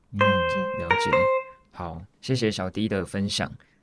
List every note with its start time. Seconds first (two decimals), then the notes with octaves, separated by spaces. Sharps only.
0.21 C5
0.91 A#4
1.13 C5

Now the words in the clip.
了解，了解。好，谢谢小 D 的分享。